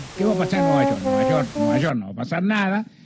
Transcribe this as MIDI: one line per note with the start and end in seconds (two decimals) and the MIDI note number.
0.17 0.47 54
0.55 0.91 61
1.03 1.40 60
1.56 1.77 62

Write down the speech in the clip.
¿qué va a pasar en Nueva York? Nueva York, Nueva York no va a pasar nada,